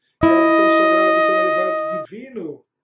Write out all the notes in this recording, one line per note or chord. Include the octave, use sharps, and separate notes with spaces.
E4 D#5